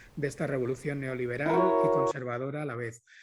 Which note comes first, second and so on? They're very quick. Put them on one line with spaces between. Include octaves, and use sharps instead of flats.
E4 A#4 F#4 C#5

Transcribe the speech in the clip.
esta revolución neoliberal y conservadora a la vez.